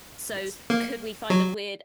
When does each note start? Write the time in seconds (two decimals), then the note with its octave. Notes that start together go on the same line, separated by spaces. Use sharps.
0.70 A#3
1.30 F#3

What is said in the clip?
So Yes. could we find a weird?